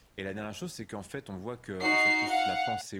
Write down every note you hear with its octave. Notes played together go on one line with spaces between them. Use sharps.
D#4 F#4 C7
F5 F#5